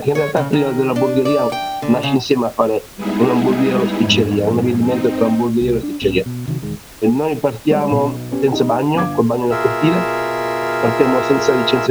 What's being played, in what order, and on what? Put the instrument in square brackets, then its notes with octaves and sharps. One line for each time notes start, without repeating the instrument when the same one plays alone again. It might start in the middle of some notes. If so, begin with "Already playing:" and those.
[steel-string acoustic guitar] C#5
C#3
D#3
D4
D5
G5
D3
C#3
[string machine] G3 G#3 B3 D#4 E4 G#4
F2 G#2
C4 D#4
[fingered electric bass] C2
D4
C2 A2 C3
B2
C3 D#3 F3 F#3
E1 D#3 G#3
[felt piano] G3 G#3 C#5 D5
B1
B3 C#4 G4
D#4 G4 D#5
G1 F5 D6 G#6
[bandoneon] B2 F4 G#4 A#4 E5 E6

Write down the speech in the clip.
che in realtà prima della hamburgeria nasce insieme a fare un'hamburgeria un'osticceria, una via di mezzo tra hamburgeria e osticceria. E noi partiamo senza bagno, col bagno nel cortile, partiamo senza licenza